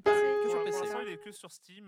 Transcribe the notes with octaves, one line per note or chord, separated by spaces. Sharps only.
G#4